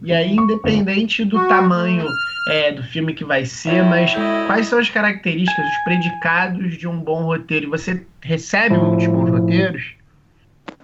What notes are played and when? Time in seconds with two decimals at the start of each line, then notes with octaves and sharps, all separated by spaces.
0.10 E3
0.38 C#6
0.64 G1
1.35 F#4
1.74 A3
2.05 F6
3.67 E4 C#5 E5
4.14 G#3 E4 A4 D#5 G6
5.48 G#5
8.70 A2 F3 E4